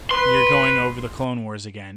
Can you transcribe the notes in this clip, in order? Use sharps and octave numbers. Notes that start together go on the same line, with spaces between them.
B4 C6